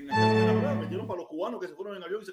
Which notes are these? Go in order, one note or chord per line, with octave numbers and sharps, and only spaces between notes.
A2 F#3 A3 A5